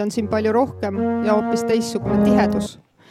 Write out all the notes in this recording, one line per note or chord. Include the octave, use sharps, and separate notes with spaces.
F#2
A#3
C2 F2 G#3